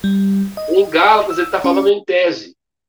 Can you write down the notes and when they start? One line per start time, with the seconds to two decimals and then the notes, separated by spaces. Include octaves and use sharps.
0.04 G3
0.57 D#5
1.30 E6
1.64 C#4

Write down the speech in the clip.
em Gálatas ele está falando em tese.